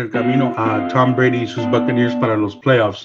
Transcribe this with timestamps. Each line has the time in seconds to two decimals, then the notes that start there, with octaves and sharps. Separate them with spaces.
0.14 B3 F#4 F5
0.65 C4 F4 A4 C5 D#5 F5
1.58 B3 D4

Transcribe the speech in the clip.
el camino a Tom Brady y sus Buccaneers para los playoffs,